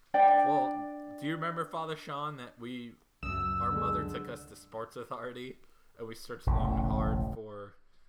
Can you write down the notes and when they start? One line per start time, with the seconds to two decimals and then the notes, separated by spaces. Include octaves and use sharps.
0.14 D4 D5 G5
3.23 C#2 F#2 D#6 E6
3.71 D3 G#3
6.46 E1 A1 C#3